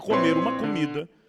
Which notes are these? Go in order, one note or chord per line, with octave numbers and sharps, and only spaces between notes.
A#1 C4 E4 B4 C#5 C6
D3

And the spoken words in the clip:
comer uma comida